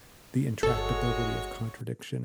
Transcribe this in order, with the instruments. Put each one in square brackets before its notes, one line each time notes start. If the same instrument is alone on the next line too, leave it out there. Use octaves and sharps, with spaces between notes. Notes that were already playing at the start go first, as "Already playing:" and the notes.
[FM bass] G1 [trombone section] G#3 F#4 [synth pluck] A4 [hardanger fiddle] C#5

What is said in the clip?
the intractability of contradiction.